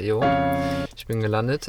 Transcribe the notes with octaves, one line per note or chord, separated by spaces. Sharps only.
F2 C#3 C#5 F5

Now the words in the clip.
jo, ich bin gelandet.